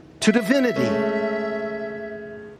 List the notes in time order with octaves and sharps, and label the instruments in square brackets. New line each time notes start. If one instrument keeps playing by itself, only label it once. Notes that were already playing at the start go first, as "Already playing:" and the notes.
[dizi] E5
[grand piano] G#3 A3 C#4